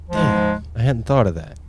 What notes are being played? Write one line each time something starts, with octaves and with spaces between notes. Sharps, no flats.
G#2 F3 G#3